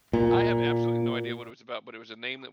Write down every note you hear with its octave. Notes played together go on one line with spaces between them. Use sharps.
A#2